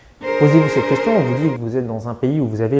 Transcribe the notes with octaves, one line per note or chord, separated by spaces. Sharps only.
D4 G#4 A#4 C5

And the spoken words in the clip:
Posez-vous cette question, on vous dit que vous êtes dans un pays où vous avez